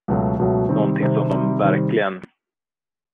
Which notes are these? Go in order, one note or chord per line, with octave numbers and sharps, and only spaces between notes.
C#2 B2 F#3 A3
C#2 B2 F#3 A3
C3 D#3 G3 C4
C3 D#3 G3 C4
C3 D#3 G3 C4
C3 D#3 G3 C4